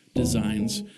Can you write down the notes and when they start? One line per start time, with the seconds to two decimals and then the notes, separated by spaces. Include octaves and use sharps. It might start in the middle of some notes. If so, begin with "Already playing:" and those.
0.16 E2 C#3 B3
0.37 A3
0.59 G#3